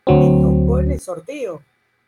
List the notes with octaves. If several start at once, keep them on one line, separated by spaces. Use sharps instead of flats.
D2 F#3 C4